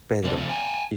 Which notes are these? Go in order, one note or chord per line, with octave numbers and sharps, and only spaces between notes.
C3 A3 C4 D4
C#3 F3 A3
G5 G#5 A#5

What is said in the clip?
Pedro, y